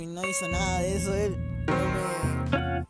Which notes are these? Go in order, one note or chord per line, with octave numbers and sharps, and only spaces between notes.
C#5
D#1 A#1 E2
D#3 F#3 C4
E2 C3 A#3
C#4 F4 F#5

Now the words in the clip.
y no hizo nada de eso él. No me